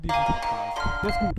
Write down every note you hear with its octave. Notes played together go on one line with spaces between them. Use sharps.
A#3 F5 G#5
A#3
D#3 F5
D3 C6 F6
F5